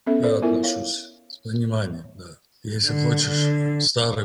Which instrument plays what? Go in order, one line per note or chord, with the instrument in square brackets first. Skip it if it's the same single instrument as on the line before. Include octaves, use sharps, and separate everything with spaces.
[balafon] B3 C#4 A4 E5
A4 C5 D5
B3 E4 F4 A#4 E5 G#5
C#5 F5
[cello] D3
D3